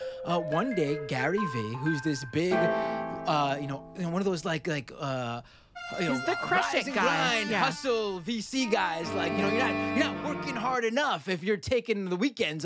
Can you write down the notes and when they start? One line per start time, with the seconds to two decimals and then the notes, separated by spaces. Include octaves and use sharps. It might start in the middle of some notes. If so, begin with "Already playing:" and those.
0.01 C5
0.30 D#5
0.52 G#6
0.71 C7
0.87 A4
1.20 G6
1.38 C6
1.74 A5
1.86 G6
2.51 E3 A3 C4 G4
5.76 F5
6.89 D4
8.58 D#4
9.02 G2 A3 G4
10.13 D#3 F3